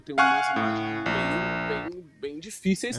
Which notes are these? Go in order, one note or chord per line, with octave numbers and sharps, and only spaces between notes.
F5 F#5 G#5 C#6 F6 F#6
A2
A#1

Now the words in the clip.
Tem umas imagens bem, bem, bem difíceis.